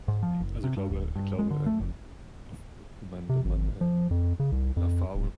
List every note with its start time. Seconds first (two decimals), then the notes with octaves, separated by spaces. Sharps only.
0.08 G#2
0.23 F3
0.40 F#1
0.64 C3
0.77 G2
0.90 D1
1.15 G2
1.39 G#3
1.51 D3
1.66 A3
1.80 F#1
3.29 C3
3.45 G#1
3.81 F3
4.11 F2
4.40 C#3
4.52 C2
4.77 F2
5.15 D1